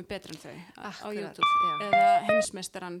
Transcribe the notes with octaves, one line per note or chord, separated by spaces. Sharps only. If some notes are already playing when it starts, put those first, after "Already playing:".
D6
F5
D#5